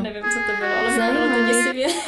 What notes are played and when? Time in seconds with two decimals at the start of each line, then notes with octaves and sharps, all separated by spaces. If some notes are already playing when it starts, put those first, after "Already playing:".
0.23 G#4
0.62 F#4
1.00 F4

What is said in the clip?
nevím, co to bylo, ale Zajímavý. vypadalo to děsivě.